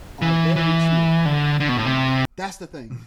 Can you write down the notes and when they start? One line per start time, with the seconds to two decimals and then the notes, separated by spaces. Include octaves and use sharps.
0.22 E3
0.56 E3
1.25 D3
1.60 D3
1.69 B2
1.77 A2
1.85 C3